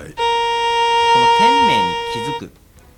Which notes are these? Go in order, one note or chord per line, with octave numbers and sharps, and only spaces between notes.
A#4